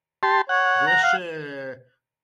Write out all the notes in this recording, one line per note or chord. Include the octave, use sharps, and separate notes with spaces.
G4 A5 C6
C#5 F#5
A#5
F5